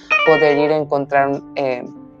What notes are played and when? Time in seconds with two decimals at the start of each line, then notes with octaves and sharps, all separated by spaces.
0.12 D#5
0.19 D5
0.26 A#4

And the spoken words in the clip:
poder ir a encontrar eh,